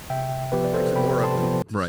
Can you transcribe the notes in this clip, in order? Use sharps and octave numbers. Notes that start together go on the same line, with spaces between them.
C3 E5 G5
F3 B3 G4 B4
D5
A4 C5
C3 G5 B5
A5 C6
F3 B3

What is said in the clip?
Makes it more ugly to Right.